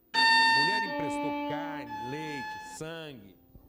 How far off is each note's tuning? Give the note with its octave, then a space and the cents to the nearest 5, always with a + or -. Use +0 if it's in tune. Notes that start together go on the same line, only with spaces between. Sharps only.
A#5 -45
D4 -20
A5 -35